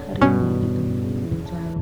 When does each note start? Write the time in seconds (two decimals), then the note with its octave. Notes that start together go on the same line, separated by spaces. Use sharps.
0.22 G2 B2 C#4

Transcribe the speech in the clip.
hari ini gitu. Dan selalu